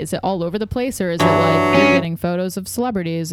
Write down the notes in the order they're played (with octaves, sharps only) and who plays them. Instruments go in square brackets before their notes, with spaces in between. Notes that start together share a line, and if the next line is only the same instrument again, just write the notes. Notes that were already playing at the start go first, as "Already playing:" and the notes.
[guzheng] G2 E3 [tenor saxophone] F#3 [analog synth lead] D4
[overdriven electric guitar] C#4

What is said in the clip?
Is it all over the place or is it like you're getting photos of celebrities